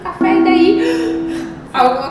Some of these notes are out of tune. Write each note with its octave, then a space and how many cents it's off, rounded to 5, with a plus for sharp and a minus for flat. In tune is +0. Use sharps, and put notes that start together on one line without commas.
C4 +0 E4 +0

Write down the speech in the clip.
café e daí Alguma